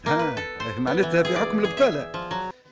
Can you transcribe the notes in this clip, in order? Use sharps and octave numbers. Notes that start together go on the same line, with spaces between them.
A#3
B4
A4
C5
B3
E3
G#4
D5
G#4
E5
F3
F#3